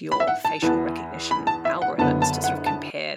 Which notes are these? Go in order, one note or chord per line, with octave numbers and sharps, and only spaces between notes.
B5
E5
F#5
A5
E2 E3 B3
B5
A5
E5
F#5
F#1 F#2 D3 B3 A5
A5
F#5
A5